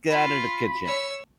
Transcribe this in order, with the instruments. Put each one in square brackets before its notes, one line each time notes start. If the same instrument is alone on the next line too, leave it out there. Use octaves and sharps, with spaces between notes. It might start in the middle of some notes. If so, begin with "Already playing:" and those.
[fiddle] F4 [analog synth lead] B5
[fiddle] C#5 E6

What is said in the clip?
Get out of the kitchen.